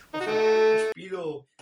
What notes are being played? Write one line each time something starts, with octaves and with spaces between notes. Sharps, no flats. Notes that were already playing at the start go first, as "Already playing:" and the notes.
D#4
F#4
A3